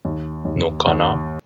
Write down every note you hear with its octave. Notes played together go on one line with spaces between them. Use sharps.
D#2
D#2
D#2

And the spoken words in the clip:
のかな？